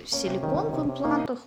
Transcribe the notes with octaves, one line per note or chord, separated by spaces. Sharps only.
A#3 C#4
C3
D#3
C3
C3
C3
A#3 D#4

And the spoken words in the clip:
силикон в имплантах,